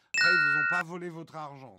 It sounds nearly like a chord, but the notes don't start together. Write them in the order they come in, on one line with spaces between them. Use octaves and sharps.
E7 A#6 F#6 F6